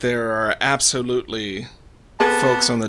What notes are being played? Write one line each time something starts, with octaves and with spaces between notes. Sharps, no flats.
C3 B3 C4 G#4 A4 A5